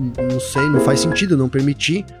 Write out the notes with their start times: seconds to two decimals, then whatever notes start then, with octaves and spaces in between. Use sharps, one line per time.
0.18 C5
0.55 B5 F6
0.73 A#3 C4 E4 G#4
1.12 G#6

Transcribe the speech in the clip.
não sei, não faz sentido não permitir,